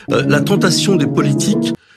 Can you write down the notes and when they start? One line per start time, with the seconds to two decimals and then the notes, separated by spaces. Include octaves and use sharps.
0.08 C#3
0.24 E3 G#3 C#4
0.40 D#3
0.56 A#3 D#4
0.72 D#3
0.88 A#3 D#4
1.04 C#3
1.20 G#3 D#4 G#4
1.36 E3
1.52 A#3 E4 A#4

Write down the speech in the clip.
la tentation des politiques